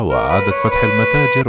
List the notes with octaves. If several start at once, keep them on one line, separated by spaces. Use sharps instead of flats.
A#4
B4
C#5
B4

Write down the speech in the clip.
وأعادت فتح المتاجر